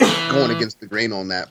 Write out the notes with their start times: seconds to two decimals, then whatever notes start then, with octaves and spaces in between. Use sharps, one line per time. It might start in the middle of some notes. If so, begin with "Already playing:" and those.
0.09 E3